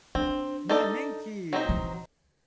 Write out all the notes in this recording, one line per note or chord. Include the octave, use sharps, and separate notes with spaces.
C4 D4
D#4 A4 D5
F#3 C4 D#4
E3